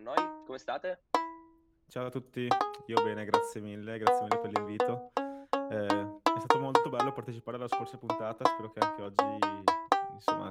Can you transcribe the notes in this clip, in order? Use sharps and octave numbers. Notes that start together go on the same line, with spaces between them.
D#4
E4
G4
G#4
A#4
A#4
B3
A#3
G#3
B3
C#4
C#4
D#4
E4
A#4
A#4
G#4
G4
E4
E4
D#4
C#4
D#4
E4
G4
D#4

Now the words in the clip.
noi, come state? Ciao a tutti, io bene, grazie mille, grazie mille per l'invito. Eh, è stato molto bello partecipare alla scorsa puntata, spero che anche oggi insomma,